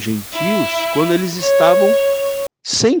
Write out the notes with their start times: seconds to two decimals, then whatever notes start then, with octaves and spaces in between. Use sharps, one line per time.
0.34 E4
1.40 C#5